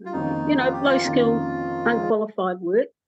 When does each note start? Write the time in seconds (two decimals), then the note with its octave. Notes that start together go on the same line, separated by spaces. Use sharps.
0.06 F4
0.13 F2 D#3 A#3 C#4 D#4
0.59 F4
0.73 G4
0.86 F4
1.03 F2 D#3 A#3 C#4 F4
1.95 F3 G#3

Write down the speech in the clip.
Um, you know, low skill, unqualified work